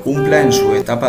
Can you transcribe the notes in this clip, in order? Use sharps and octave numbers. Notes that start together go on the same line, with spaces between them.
E2 B2 G#3 G4
B2 G#3